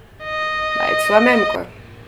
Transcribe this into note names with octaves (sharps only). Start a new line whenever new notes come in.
D#5